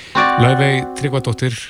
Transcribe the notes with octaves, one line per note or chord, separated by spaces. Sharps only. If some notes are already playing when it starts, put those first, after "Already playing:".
C4 F#4 D5 F#5